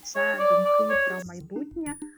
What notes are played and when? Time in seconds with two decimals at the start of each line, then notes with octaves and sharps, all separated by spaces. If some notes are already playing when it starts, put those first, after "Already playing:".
0.16 C#5
0.39 D5
0.64 D5
0.89 C#5